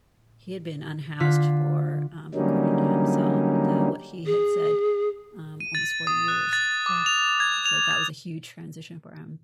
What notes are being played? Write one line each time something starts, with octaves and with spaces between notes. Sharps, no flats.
D3 F4 B6
D3 F#3 G3 A#3 C#4 D#4
G#4
D#7
A6
D#6
F#6
A6
D6
F7
G#6
F7
G#6